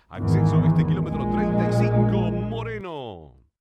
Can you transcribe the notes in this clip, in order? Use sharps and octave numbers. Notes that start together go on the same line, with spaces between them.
G#1 E2 D#3 E3
A#1 A#2 G#3